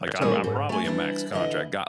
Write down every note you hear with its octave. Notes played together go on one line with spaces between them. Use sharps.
A#2 D#3 G3 C4 G#4
G#2
A3 G#5
E3 G3 D4 E4
D3 E3 E4 D#5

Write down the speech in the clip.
Like totally. I'm, I'm, probably a max contract guy.